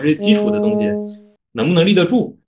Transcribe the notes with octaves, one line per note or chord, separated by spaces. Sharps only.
G#3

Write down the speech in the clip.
这些基础的东西能不能立得住？